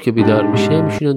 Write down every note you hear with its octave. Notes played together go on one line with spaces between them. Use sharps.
G#2 G3 D4 G4
G#2 G3 D4 G4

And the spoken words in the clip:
که بیدار میشه میشینن